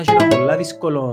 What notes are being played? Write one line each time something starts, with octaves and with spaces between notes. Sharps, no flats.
G#4
E4
C#5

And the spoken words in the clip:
έχει έναν πολλά δύσκολο